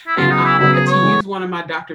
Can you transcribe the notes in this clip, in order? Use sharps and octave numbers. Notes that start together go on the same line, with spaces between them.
E4
C#3 F#3 B3 F4
D#4
E4
C#3 F#3 B3 E4
G#4
C#5
E3 G#3 B3